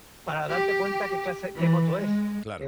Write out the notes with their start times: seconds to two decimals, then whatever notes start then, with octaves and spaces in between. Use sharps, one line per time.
0.49 G4
1.55 E3
1.98 G#3